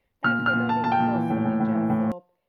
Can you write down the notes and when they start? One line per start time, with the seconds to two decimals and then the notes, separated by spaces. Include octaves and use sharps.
0.24 A#2 F6
0.39 A#2
0.46 F6
0.53 A#2
0.69 A#2 A5
0.84 A#2 A5
0.92 G5
1.00 A#2
1.14 E3
1.30 A2
1.45 A2
1.60 A2
1.75 E3
1.90 A2